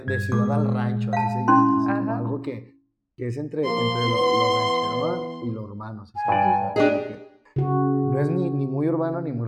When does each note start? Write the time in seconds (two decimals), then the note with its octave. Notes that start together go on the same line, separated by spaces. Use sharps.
0.07 G2 G#6
0.32 A#2 G#3 D6
1.13 F5 A5
1.48 C#4 E4 C6
3.64 F3 A#3 C6
4.05 E3 B3
6.16 G#5
6.28 G2 D5
6.76 D4 G4 G#4 D#5
7.56 C#3 F#4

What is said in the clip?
de ciudad al rancho, así se llama, así como algo que, que es entre, entre lo, lo rancherón y lo urbano, ¿sí sabes? O sea, como que no es ni, ni muy urbano ni muy